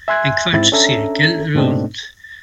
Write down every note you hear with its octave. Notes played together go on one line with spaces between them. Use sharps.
E5 G#5 C6 F#6 G#6
G#2 C4 E4 A6
C#4 D4 A4 E5 A#5
G#2 B2 A3 C4 D4 D#4